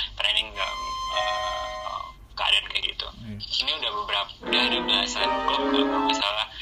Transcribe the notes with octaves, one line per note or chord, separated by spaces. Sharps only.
C6
D#5 F#5 A#6
F3 A#3 B3 D#4 A4
B5
C4 G4 A#4 D5 D#5 A#5
C4 C#4 D#4 G#4 D5
E5 A5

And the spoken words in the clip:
training dalam uh, uh, keadaan kayak gitu. Iya. ini udah beberapa udah ada belasan klub kalau gue nggak salah